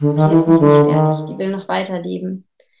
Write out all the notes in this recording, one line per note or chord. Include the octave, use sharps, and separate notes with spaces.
D3
D#3
E3
E3
D3
D#3